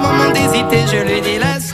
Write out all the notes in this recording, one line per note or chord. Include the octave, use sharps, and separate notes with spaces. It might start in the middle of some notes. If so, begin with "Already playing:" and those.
Already playing: F#2 D#3
E4 G#4
G#2 E3 E4 G#4
C4 D#4
A3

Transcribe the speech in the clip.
moment d'hésiter. Je lui dis laisse